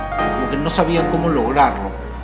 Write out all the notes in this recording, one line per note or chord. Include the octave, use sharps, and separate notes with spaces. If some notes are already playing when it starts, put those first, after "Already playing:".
Already playing: G#3 F4 D#5 G5
F5
D3 F3 G#3 D4 F4 D#5 G5
D3 F3 G#3 D4 F4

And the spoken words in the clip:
como que no sabían cómo lograrlo.